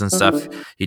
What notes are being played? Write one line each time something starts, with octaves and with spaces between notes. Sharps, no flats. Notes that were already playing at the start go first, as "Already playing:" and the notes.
F#3
E3
D3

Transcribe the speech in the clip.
and stuff, you